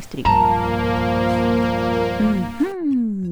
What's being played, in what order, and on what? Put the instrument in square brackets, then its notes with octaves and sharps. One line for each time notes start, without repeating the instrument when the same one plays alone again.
[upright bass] B1 G2 [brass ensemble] A#2 F3 [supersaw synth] A#3 [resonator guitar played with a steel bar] A5 A#5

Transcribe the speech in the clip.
streamer.